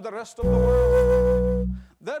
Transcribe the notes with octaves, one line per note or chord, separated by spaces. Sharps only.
B1 F#3 B4